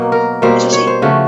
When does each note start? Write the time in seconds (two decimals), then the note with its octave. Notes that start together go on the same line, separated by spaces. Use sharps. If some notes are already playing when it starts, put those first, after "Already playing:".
Already playing: B2 F#3 A#3
0.12 A#4
0.42 B2 G3 A#3 C5
0.73 C#5
0.87 C5
1.02 C#3 F3 A3 F#4